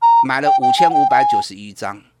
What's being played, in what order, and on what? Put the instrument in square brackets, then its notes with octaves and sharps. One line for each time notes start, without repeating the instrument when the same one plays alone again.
[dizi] A#5
G5
G5
G#5
F#5
G5
G#5